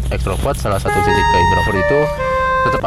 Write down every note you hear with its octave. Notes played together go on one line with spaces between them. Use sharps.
G#4
A#5
D5
C5